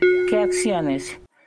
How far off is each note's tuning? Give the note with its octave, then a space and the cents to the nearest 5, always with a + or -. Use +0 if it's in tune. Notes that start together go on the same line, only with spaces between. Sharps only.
F#4 -35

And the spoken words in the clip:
¿Qué acciones?